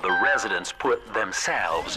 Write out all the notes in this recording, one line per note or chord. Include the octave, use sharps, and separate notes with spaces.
G5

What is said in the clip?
the residents put themselves